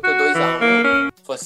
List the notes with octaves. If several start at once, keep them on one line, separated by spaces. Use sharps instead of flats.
F#4
E3
A#3
C#4